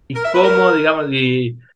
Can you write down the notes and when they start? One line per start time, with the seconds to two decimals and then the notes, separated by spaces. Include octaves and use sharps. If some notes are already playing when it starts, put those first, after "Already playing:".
0.15 A#4
0.25 E5
0.34 B4
0.43 A#4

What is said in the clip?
Y cómo, digamos, y,